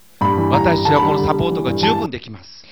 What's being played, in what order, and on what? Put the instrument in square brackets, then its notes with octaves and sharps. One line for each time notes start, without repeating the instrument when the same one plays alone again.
[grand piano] G2 B5
E3
G2 A#5
E3
D3 A5
B5
G3
D3
G3
E3
G2
E3 A5